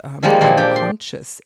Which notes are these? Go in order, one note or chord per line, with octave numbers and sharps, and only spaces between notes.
D#3 F3 G3 G#3 A#3
A#2 E3 F3
D4 G4 G5
C6